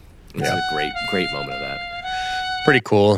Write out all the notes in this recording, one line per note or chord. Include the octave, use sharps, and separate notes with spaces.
F#5
F5
F5
F#5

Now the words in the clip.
it's Yeah. a great great moment of that Pretty cool.